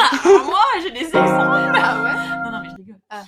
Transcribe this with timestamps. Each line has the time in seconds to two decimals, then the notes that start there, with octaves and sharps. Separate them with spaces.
1.14 D#3 F#3 C4 F5 F6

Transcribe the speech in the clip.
mais- moi, j'ai des exemples. Ah ouais, Non, non, mais je rigole.